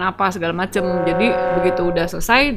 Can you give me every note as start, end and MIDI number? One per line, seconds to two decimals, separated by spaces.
0.76 2.08 54
0.76 2.05 72